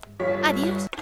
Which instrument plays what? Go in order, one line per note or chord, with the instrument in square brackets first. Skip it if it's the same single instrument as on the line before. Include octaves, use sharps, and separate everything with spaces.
[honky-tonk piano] G1 G3 F4 C#5 B6